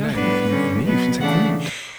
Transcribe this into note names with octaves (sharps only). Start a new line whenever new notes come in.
A2 G3 B3 D4 B4
D3 G3 C#4
B2 F#3 B3 B4
C#3 E3 A3 D4 F#5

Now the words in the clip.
Nein, nein, find, nee, ich finde es ja gut.